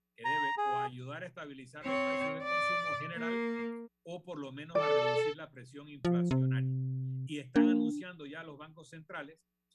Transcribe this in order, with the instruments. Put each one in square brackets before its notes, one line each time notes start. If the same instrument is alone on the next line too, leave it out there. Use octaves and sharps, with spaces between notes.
[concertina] A#5
G#4
[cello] C4 C#5
D5
A#3
[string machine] A4 [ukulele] D5
[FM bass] F3
C3
[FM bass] A#3 [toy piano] D4